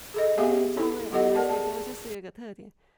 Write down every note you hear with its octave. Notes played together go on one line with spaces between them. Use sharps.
G#4 A4 D#5
B3 G4 G#4 E5 F5 G#5
D#4 E4 A4
B3 F4 G4 A4 D#5 F#5
A#4 D5 F#5 A5
G#4 A5